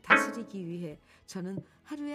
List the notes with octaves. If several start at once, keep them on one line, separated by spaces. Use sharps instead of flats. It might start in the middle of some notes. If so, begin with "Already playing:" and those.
G#3 A3 C4 C#4 D#4